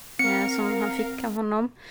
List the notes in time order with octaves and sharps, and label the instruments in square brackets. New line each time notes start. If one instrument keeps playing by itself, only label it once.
[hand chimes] C4 [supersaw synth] A#4 F5 [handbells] C#7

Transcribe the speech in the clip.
eh, som han fick av honom.